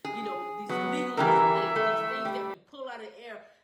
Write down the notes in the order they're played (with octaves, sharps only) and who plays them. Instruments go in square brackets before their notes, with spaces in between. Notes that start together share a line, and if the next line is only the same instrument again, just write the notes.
[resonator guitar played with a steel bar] G#4
[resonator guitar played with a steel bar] F#3 [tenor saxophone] B3
[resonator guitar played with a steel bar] E3 G3 A#4 [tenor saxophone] E5
[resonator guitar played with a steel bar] A3
G3